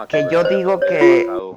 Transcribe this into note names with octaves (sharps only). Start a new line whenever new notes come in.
D#5
C5
C#5
F4